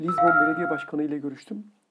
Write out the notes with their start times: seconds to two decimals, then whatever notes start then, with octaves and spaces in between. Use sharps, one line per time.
0.08 E6
0.18 F5
0.27 F6